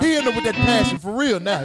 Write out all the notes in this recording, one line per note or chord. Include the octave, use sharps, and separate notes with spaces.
D#4 A#5
C#3 B3 C4 E4